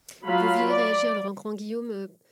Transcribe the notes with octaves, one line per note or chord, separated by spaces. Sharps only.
F#3 F4 F5 B5
D5